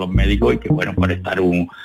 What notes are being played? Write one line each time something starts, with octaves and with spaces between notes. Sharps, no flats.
A#1
A#3
D#3
F#2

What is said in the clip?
los médicos y que bueno, por estar un